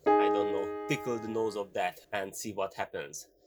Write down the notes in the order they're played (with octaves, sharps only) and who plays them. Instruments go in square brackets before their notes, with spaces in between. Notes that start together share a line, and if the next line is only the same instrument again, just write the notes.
[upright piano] D#4 G#4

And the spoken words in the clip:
I don't know, tickle the nose of that and see what happens.